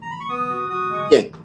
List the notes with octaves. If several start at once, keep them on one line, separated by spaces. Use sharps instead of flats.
A#5
B5
C#6
B3 D#6
F#4
F#4 D#6
G#3 C#6
D#6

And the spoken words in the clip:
¿Quién?